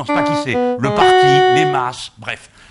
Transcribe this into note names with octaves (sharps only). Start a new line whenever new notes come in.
D4
B3
G#3
F#4